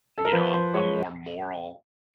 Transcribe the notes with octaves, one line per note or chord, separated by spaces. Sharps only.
A4
A#4
F3 B4
F3 C5
G#3 C#5